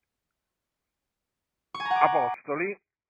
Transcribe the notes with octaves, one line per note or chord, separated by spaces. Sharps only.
C#6
G#5
A#5
F#5
D6